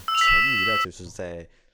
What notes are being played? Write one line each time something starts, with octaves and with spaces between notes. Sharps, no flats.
E6
F7
B6
E7